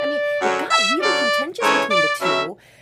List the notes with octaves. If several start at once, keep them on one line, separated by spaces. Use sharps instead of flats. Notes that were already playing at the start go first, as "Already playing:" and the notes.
Already playing: D5
F#2 D3 F#3
E5
D3 F#3 C#4 D5
G#2 E3 A3 C#4 C#5
D5
B2 F#3 C#4 E5